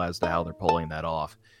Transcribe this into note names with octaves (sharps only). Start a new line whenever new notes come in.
D#4
A5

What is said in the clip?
as to how they're pulling that off.